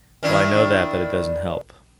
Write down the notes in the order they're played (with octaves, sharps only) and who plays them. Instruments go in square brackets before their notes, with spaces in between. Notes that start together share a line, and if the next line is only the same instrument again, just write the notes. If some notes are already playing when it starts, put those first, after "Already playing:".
[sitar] D#3 D4 E4